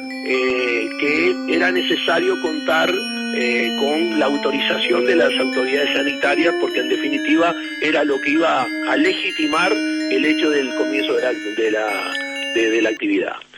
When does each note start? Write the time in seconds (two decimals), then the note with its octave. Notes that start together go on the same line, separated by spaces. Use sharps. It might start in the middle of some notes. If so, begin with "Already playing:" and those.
Already playing: C4 D7
0.10 B6
0.34 D6
0.58 C#4 F#6
0.81 D7
1.05 C4 B6
1.29 D6
1.52 A#6
1.76 F#7
1.99 C4 D#7
2.23 F#6
2.46 A#6
2.70 F#7
2.94 A#3 D#7
3.17 F#6
3.41 A#6
3.64 F#7
3.87 A3 D7
4.12 F#6
4.35 A#6
4.58 F#7
4.82 B3 D7
5.06 F#6
5.29 C4 D7
5.53 A6
5.76 C#4 F#7
6.00 A6
6.23 F4 D7
6.47 A6
6.70 D#4 F#7
6.94 A6
7.17 G#6
7.41 F6
7.64 D4 C7
7.88 F6
8.12 G#6
8.36 F6
8.58 D#4 C7
8.82 F6
9.05 A#6
9.30 F7
9.53 D#4 D7
9.76 F#6
10.00 A#6
10.24 F7
10.47 D7
10.71 F#6
10.95 C#7
11.18 A6
11.42 F7
11.65 A6
11.88 C#4 C#7
12.12 A6
12.36 F7
12.59 A6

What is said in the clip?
eh, que era necesario contar eh, con la autorización de las autoridades sanitarias, porque en definitiva era lo que iba a legitimar el hecho del comienzo de la, de la, de la actividad.